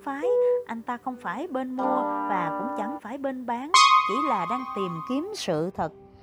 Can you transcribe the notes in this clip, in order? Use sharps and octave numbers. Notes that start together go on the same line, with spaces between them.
B4
G3 A#3 D4
C6 C#6 D#6